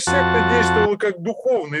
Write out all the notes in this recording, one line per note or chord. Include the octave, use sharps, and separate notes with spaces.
F2 F#4 A5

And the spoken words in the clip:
секта действовала как духовный